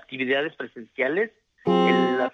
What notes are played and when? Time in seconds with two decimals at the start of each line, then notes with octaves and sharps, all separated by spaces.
1.67 F#3 C4 F4 G#4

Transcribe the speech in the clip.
actividades presenciales la